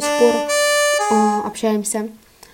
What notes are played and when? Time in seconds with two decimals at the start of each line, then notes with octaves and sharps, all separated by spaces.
0.02 D4
0.48 D5
0.99 G#4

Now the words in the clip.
сих пор э, общаемся.